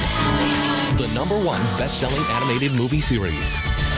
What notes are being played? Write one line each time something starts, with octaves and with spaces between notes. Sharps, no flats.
F#2 D3 G#3 D4 D#6
B2 F#3 A#3
D6
B5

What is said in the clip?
the number one best selling animated movie series.